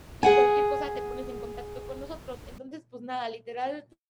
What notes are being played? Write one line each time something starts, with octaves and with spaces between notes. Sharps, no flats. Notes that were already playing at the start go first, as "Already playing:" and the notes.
G#4 F#5 G#5